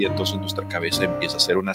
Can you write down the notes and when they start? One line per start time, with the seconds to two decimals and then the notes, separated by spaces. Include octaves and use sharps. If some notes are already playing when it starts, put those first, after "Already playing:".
0.04 G2 D#3 D#4
0.91 C2 C3 D#3 D4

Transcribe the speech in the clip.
y entonces nuestra cabeza empieza a hacer una